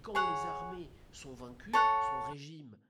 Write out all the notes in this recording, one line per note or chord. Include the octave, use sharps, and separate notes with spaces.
G#4 C#5 F#5
A4 C#5 F#5